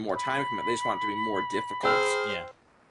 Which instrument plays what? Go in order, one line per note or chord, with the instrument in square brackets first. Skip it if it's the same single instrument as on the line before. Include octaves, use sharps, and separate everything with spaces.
[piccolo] B5
[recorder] G#4 [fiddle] C5 [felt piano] G5 E6 F6